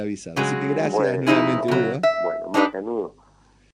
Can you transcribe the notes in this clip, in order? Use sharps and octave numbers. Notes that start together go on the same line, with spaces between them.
C#3 F#3 G#3 G#4
F2 F3 D#4 E4 G#4
C#3 F#3
E5
D4 D#4 G4 G#4 B4